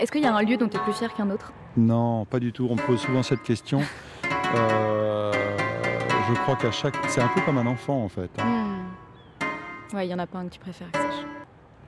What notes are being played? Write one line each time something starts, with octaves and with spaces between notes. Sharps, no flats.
G#3 A#3
A3 B3
D4 E4
D#4 F4
F4
E4 F#4
E4 F#4
E4 F#4
E4 F#4
F4 G4
F4 G4
F4 G4
G4
E4 F#4
E4 F#4
D#4 F4
E4
D#4 F4
E4 F#4
F4 G4
E4 F#4
D#4 F4
D4 E4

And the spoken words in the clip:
Est-ce qu'il y a un lieu dont tu es plus fier qu'un autre? Non, pas du tout. On me pose souvent cette question. Euh, je crois qu'à chaque. C'est un peu comme un enfant en fait. Hein. Hmm. Ouais, il y en a pas un que tu préfères que sèche.